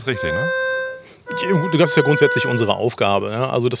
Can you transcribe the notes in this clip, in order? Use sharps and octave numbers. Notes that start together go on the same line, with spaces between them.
C5
B4
B4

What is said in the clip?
ist richtig, ne? Das ist ja grundsätzlich unsere Aufgabe. Also das